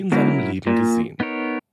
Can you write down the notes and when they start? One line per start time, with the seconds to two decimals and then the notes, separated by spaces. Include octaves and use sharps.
0.12 G#2 B2 F#3 C#4 E4 A#4
0.67 A#2
1.20 B3 D#4 A#4 C#5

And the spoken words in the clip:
in seinem Leben gesehen.